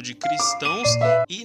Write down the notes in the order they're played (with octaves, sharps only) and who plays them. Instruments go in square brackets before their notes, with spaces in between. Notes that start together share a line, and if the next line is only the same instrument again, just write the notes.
[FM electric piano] F5 C7
[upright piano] D6
[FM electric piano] D6 [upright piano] D#7
[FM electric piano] A#2 D5 C7
[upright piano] B4 E5